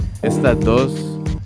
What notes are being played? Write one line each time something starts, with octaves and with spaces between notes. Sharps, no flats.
G2 D#3 A#3 F4 A#4